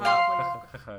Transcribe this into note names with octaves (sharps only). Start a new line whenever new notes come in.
F5 C6